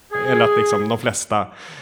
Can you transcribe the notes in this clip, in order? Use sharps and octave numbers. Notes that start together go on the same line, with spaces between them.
G#4